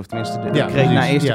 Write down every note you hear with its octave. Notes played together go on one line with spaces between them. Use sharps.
A#2 F3 G#3 F5
A#2 F3 G#3
E2 C#3 E3 F#5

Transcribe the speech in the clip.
Of tenminste, de Ja, naar eerste ja.